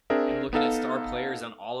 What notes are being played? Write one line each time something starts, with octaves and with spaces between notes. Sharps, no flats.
C4 D4 G#4 A#4 E5
B3 D#4 A4 F5